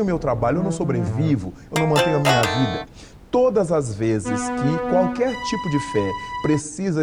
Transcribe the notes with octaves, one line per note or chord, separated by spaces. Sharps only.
D#1
F#1
E3
F3
A2
A#3
F3 C4 A5
G#3 A3 D#4 F#4
D3 D#3 A3
B3
B5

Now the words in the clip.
o meu trabalho eu não sobrevivo, eu não mantenho a minha vida todas as vezes que qualquer tipo de fé precisa